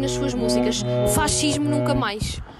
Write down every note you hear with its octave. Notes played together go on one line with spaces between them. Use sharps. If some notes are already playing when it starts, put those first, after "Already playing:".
Already playing: B2
B3
B2 G#3
B3
B2 G#3
G#3
B2
B2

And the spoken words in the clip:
nas suas músicas. Fascismo nunca mais.